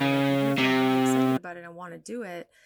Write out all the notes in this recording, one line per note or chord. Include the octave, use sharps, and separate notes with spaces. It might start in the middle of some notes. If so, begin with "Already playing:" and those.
Already playing: C#3
C3